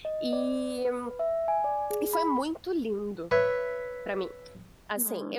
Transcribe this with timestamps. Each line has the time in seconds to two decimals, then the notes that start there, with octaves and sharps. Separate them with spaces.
0.05 D#5
0.33 D5
0.85 B4
1.19 E5
1.48 G#5
1.64 D5
1.90 G#4
2.13 B5
3.31 B4 C#5 E5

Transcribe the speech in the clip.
E, e foi muito lindo para mim. Assim, Ai.